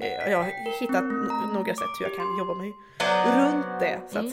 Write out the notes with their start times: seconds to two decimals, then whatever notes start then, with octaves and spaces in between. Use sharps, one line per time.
0.02 F#5
0.21 B6
0.42 G5
0.66 A#4
0.89 C4
1.10 A3
1.30 A#5
1.78 D6
2.05 G4
2.20 C6
3.00 F#3 B3 C5 D5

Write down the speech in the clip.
Eh, jag har hittat några sätt hur jag kan jobba mig runt det så att Mm.